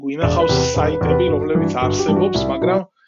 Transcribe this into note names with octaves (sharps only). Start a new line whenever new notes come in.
E1 D5
B4
E2 C3
B4
E1 B4
B4
E2 C3
B4
G1 F#4
G2 E3
G1 F#4
G4
G2 E3
F#4
C2 E4
B2 F#3